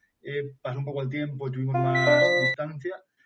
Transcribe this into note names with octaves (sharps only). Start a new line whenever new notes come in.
F4
B6
D4
F3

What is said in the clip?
eh, pasó un poco el tiempo y tuvimos más distancia,